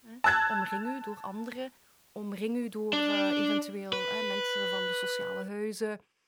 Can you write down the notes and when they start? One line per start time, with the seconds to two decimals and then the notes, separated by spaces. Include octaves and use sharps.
0.24 A5 E6 F#6 G#6 A6
2.93 D4
3.93 B4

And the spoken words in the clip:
Hè. Omring u door anderen. Omring u door uh, eventueel hè, mensen van de sociale huizen.